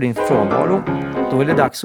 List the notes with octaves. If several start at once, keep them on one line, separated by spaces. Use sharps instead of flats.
D#4 G#4 B4 C5 G5
F3 F#3 G#3 C#4 B4 C5
A#1 B2 D#3 D4 D6 E6
C#2 F3
G#3 B3 C4 F#4
F#2 A#2 G#3 B3 C#4 D#4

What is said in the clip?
din frånvaro då är det dags